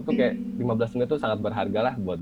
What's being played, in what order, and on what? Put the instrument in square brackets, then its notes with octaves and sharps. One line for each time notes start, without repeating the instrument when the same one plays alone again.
[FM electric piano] G3 A#3 B3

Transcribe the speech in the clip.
tuh kayak 15 menit tuh sangat berharga lah buat